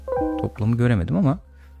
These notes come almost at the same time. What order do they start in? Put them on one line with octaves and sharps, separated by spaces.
C5 B4 G5 D#4